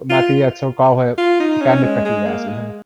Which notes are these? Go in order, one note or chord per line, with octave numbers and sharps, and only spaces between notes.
F4
F4
D#4
C#4
G#3
G#3
A#3
G#3